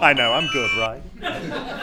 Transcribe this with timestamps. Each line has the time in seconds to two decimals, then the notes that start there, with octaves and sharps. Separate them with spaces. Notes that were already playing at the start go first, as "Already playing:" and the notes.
0.17 C#6 F#7
0.29 G6 F#7
0.40 E7
0.48 E6 D7
0.64 C#6 D7